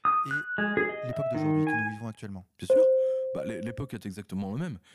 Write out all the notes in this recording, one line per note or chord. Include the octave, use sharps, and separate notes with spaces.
D#6
F#6
G#3
G#4
D#5
E5
D#3
G#5
C5